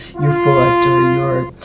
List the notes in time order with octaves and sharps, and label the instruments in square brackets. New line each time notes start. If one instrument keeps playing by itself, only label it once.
[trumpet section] F4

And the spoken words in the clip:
your foot or your